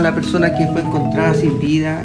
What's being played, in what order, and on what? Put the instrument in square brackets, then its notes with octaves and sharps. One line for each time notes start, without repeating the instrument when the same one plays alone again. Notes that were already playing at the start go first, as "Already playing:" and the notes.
Already playing: [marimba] G#3
B3
D#4
C#3 D#5
E5
E3 F#5
D#4
B2 A5
A3 F#5
E5
D#3 G#4
F#3 A4
B3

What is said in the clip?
la persona que fue encontrada sin vida